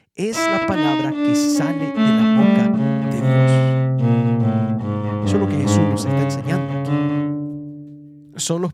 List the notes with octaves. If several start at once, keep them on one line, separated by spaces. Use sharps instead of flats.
E4
D#4
D4
C#4
A3
G3
C#3
C3
A#2
A2
G#2
G2
G#2
C#3
C#3
D3